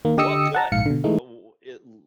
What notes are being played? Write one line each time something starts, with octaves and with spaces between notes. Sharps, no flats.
D#3 A#3
D3 G4 D#5 D#6 E6 C#7
F#5 A5 A#5
A#1 G#2 F5 C#7
B2 D3
E3 G#3 A3 D#4